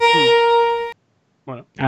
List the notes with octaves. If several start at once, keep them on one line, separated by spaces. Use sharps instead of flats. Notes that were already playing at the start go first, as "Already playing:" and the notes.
Already playing: A#4